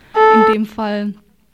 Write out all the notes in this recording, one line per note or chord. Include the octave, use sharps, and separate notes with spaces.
A4